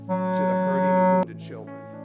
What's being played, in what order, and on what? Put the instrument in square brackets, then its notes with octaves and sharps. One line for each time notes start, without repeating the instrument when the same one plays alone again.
[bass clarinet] F#3